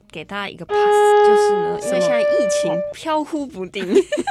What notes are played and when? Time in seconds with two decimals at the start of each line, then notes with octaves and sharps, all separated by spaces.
0.70 G#4
1.84 D5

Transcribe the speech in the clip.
给大家一个 pass，就是呢，因为现在疫情飘忽不定，